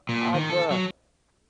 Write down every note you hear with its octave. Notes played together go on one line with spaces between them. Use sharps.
A#2
D#3
A4
F#3